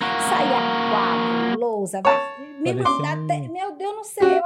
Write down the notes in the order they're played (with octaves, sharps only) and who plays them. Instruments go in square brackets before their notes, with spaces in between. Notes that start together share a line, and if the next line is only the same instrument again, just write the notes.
[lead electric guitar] A#3 F#4
[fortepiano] C#5 A5
C6 D6
F#4 G4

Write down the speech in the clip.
Saía quadro, lousa, vá. Mesmo Parecia um- até- meu Deus, não sei. Eu